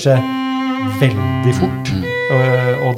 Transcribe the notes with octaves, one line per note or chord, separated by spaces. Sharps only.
C4
C3
B4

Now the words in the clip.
skje veldig fort, Mm. og, og